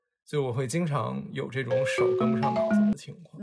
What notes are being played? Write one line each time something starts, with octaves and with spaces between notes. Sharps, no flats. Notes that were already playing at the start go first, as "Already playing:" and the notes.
C5
F#4
A3
G#5
E5
G#3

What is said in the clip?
就我会经常有这种手跟不上脑子的情况。